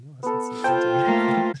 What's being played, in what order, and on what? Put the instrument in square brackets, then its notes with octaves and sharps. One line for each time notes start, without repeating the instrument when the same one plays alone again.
[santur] B3 A4
[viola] F4 [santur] C5 A5 [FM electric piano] G5
[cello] A3 A#3